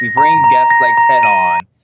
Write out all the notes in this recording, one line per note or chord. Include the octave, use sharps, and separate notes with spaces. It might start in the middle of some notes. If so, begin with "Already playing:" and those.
Already playing: A#6
A#5
A#5
A#6
A#5
D#7